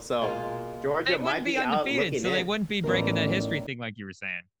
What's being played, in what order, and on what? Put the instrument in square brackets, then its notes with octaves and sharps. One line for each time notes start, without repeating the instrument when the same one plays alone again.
[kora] B2 G#3 A#3 F4
[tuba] A1 [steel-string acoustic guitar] E2 D#3 A#4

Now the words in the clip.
So Georgia might be, be undefeated, so in. they wouldn't be breaking that history thing like you were saying.